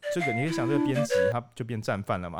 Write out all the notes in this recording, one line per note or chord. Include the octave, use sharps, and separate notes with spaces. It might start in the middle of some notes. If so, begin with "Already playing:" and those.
D5
F5
E4
D4
A#3 D5
B4 C#5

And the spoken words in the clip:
这个你可以想，这个编辑他就变战犯了嘛？